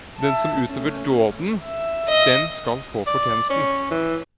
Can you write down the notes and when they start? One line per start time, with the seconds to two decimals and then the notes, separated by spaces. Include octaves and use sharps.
0.19 E5 A5
0.66 A3 C#4
1.65 E5
2.08 D#5
3.07 D5
3.50 C#4
3.91 E3